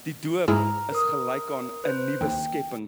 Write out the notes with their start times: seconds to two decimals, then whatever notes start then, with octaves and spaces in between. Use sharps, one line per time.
0.48 G#2 E4 G#4 A#5 F6
0.92 A#4 D#6
1.84 B4 C5
2.21 D#2 G5